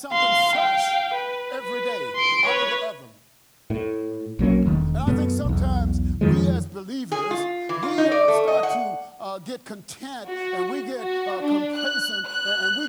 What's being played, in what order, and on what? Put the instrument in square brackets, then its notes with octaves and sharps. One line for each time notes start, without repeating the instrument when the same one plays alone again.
[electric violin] F5 C6
F5 G5
B4
B4
C6 D7
B4 C#5
[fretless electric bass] A2
B1 F#3 A#3 C#4
E1 D#3 A3
F#2 B2 A3 B3
B1 E2
F2 D#3 F3 G#3
[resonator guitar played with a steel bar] G#4
F4
E3
F4
D#4
D5
A3
D#5
F#5
[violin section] F#4
F#4
D4
F#6
F#6